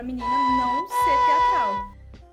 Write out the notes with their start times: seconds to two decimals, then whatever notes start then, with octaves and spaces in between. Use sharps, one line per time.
0.23 B5
0.92 B4